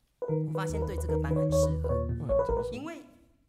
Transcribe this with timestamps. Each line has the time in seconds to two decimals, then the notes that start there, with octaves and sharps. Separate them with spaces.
0.22 B4
0.28 D#3 A#4
0.48 D#3
0.55 B4
0.69 D#2 A#4
0.82 B4
0.88 D#2
0.98 B4
1.09 D#3 A#4
1.29 D#3 B4
1.36 C#5
1.50 D#2 C#5
1.63 B4
1.70 D#2
1.84 B4
1.89 A#2 C#5
2.09 A#2
2.29 A#1 C#5
2.39 B4
2.49 A#1 A#4
2.57 B4